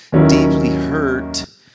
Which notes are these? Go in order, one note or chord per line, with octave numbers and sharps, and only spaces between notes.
D#2 D#3 F#3 C#4 E4